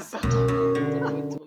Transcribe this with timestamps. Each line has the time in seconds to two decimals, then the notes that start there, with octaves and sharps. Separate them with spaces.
0.23 F#2 B2
0.48 F#2
0.75 D3